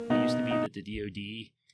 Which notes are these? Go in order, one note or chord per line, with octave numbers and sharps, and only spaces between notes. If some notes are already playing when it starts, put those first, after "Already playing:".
Already playing: A#3
B2 D#4
D#4